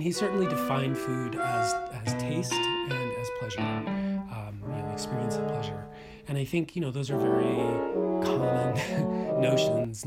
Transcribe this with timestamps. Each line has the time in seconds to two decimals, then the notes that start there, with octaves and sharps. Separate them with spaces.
0.14 F#4 B4
0.43 B3 D5
0.86 E4 G4
1.37 F#4 F5
2.07 B2
2.51 F4 A#5
2.91 B4
3.58 A2 D3
3.87 G3
4.63 D3 G#3
7.09 F#3 G3 A3 E4 F#4 G4
7.54 G#3 C#4 D4 F4 A4 A#4
7.93 F#3 E4 G#4
8.38 F2 D3 F#3 B3 C4 D#5
8.86 F#3 A3
9.24 C3 D#3 F#3 G3 G4 D#5